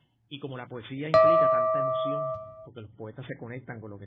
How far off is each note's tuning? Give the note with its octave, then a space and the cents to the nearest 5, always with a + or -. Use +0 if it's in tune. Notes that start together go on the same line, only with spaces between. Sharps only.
E5 -45 D6 +0